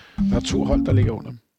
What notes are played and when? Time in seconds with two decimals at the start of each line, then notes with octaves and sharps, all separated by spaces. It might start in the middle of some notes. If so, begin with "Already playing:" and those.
0.18 G3
0.33 C4
0.50 C#2 F4
0.72 A#3 C#4
0.89 G#2
1.02 D3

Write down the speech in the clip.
Der er to hold, der ligger under dem.